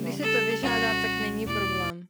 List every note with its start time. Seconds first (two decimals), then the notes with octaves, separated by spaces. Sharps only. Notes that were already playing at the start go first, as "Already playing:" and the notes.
Already playing: C#3 G3 C#4 G4
0.22 A4
0.63 C#2 B2 G3 C#4 F#4
1.46 E2 B2 A3 E4 G4 D5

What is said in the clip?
Když si to vyžádá, tak není problém.